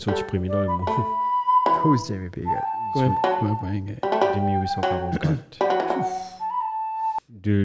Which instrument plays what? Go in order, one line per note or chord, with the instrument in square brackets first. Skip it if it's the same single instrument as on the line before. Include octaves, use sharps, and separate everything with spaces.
[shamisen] G3 [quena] A4
[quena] D5
B5
B5
[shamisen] A3
E3
[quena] A5
G5
A5
[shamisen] F#3
[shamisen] G3 [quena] G5
[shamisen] A3
G3
F#3
[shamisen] G3 [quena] F#5
[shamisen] F#3
E3
F#3
[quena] A5
B5
A5